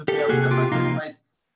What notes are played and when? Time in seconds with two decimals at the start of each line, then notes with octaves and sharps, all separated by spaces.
0.08 G4 A4
0.29 C3 F3 A#3 F#4 G#4
0.51 F4 G4
0.72 C3 F3 A#3 D#4 F4